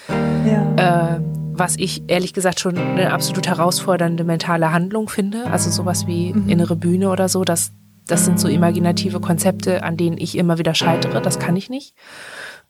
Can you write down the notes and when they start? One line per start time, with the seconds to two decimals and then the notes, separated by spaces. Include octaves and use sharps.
0.09 D#2 D#3 G3 A#3
2.76 C3 D#3 G3 C4
5.45 G#2 E3 G3
8.13 G#2 F3 G#3
10.81 C#2 C3 F3 G#3 B3